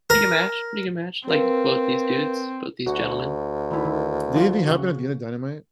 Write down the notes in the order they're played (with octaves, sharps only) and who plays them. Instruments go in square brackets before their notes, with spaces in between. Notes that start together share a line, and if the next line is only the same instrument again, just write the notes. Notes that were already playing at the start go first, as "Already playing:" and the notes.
[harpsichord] A#4
[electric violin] C4 [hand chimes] A#4 B4 F5
[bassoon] D2 [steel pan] F#4
[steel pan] D#3 E4
D#3
F3 F4
C#3 F#4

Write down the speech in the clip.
Pretty good match. Pretty good match. Like both these dudes, both these gentlemen. Did anything happen at the end of Dynamite?